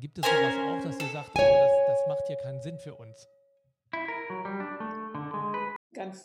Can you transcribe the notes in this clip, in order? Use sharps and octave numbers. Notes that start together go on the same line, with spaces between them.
C#4 A#4 C5 G#5
A4
C#5 G#5
E4
A#4
F#3
G3
D4
A3
D3
G#3
B4